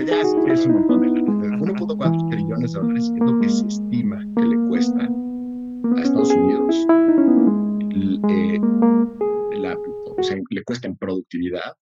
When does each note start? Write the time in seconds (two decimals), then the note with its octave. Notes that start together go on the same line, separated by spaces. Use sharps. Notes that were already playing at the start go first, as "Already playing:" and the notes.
Already playing: D#4
0.11 G#4
0.24 F#4
0.37 E4
0.50 E4
0.69 D#4
0.89 B3
1.28 G#3
2.05 E3
2.82 A#3
3.21 A#3
3.40 G#3
4.37 A#3
4.75 B3
5.84 A#3
5.92 B3
6.05 C#4
6.18 G#4
6.30 G#4
6.69 E4
6.89 E4
7.08 D#4
7.18 C#4
7.28 B3
7.37 A#3
7.47 G#3
8.24 G#3
8.63 A#3
8.82 A#3
9.21 G#4
10.18 F#4